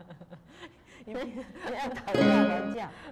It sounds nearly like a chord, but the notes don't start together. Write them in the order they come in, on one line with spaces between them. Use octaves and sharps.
G#4 C#4 G#3